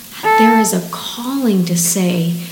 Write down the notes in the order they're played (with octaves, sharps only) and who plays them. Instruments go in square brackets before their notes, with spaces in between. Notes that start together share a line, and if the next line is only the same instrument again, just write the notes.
[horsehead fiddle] A4